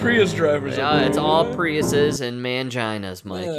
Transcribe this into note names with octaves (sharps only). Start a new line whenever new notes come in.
A#1 G#2 G3
D#2 D3 G3 A#3 D4
C2 A#2 F3 G#3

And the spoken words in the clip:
Prius drivers up Yeah, there, It's you all know? Priuses and manginas, Mike.